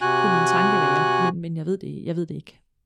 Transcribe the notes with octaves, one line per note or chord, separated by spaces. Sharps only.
C3 F#4 G#5 F#6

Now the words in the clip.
kunne min tanke være. Men, men jeg, ved det, jeg ved det ikke.